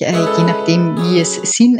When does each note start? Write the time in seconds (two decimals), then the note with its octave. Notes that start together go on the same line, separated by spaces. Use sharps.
0.13 G#3 C#4 E4 G#4 B4
0.26 A4
0.40 B4
0.97 F#3 C#4 G#4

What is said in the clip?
äh, je nachdem, wie es Sinn